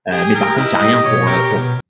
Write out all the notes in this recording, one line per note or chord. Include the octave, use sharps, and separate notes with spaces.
G4 G#4
G4 A#4
E4 D#5
G4 D#5
B2 C#5
G4 A#4
B2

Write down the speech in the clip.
mais par contre il y a rien pour pour